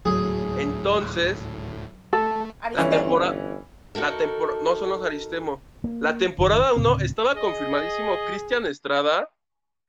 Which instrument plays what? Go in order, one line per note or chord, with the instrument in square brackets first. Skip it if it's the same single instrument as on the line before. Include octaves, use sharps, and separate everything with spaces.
[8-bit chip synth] D2 A2 [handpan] F#3 [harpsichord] G#4
[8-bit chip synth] A3 [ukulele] A4 A5
[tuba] G1 [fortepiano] E3 C#4
[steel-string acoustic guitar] D#4 F#4 A4 A#4
[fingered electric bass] A#3
F#1 D#3
D2 A2 C#3 C4
[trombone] G#4 [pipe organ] D#5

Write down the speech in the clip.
Entonces, la temporada, la temporada, no son los Aristemo. La temporada 1 estaba confirmadísimo Cristian Estrada,